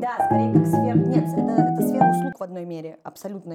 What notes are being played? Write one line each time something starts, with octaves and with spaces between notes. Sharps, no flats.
G5
A2 G#5
E3 G3
A2 G#5
E3 G3
E3
G#3 B3 D4
E3 F#5
G#3 B3 D4
F3 G5